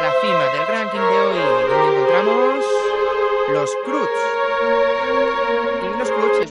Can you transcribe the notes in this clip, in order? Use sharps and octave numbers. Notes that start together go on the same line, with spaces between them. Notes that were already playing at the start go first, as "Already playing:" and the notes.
Already playing: C5 E5
A#4 C#5
G#4 C5
G4 A#4
G#4 C5
G#4 C5
A#4 C#5
G#4 C5